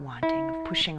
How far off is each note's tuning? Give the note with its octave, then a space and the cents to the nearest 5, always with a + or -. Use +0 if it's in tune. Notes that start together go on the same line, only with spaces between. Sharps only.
E4 -30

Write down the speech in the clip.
wanting, of pushing